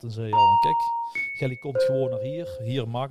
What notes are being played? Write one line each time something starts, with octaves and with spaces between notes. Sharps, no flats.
A#5
C#7
C5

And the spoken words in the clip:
dan zei al, kijk, Gelly komt gewoon naar hier, hier mag